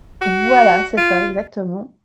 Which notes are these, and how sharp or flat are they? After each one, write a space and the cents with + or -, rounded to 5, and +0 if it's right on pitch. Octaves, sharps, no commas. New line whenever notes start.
F#4 +20
F4 -15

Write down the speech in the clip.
Voilà, c'est ça, exactement.